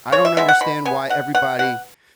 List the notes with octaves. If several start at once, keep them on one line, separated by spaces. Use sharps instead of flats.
C#3 C#5
E5
G#3 B3 E5
F#5
B2 B5
B3 G#5
B2 F#5
B3 F#5
B2 F#5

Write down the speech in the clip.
I don't understand why everybody,